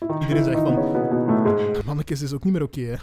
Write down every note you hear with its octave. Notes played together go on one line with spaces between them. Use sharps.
E4
D#3 D#4
E3 E4
D#3 D#4
B3
C#3 C#4
B2 B3
B2 B3
A2 A3
G#2 G#3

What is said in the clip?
iedereen zegt van, mannetjes is ook niet meer oké.